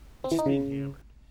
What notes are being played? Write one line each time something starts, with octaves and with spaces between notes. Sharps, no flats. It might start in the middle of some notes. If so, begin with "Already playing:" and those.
C4
E3
D#4
C#3